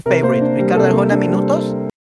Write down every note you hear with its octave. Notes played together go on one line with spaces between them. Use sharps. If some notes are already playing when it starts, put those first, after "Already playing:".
C3 A#4
A#3 C5
D4
G3
C3 A4
A#3
D4
G3